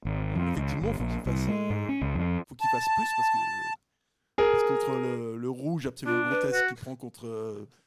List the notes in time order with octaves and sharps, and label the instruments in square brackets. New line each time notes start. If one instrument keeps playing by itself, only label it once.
[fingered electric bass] G#1
F2
C#2
G1
A#1
C2
G#3
G#2
C#4
C#2
F2
[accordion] A5
[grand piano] G#4 A#4
[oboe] D4 [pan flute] F4
[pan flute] B4
[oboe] F#4